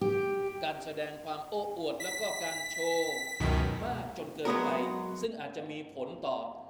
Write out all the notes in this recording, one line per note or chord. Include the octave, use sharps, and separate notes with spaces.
G4
B6
C#2 F#2 B2 D#3
F#3 G#3 B3 F#4 A#4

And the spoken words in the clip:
การแสดงความโอ้อวด แล้วก็การโชว์มากจนเกินไปซึ่งอาจจะมีผลต่อ